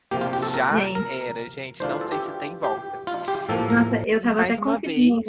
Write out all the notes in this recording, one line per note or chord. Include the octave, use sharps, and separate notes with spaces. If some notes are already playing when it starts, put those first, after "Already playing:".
C3 F3 A#3 G4
F4
G4
A4
A#4
A#4
E3 A3 D4 F4 C5
A4
G4
G4
F4
G4
A2 F3 A#3 A4
A#4